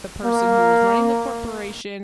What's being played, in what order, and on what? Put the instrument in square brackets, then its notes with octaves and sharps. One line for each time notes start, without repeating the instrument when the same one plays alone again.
[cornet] A#3